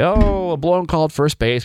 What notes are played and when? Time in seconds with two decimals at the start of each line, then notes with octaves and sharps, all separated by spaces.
0.15 A#3
0.21 E4
0.26 D4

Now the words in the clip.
Oh, a blown called first base.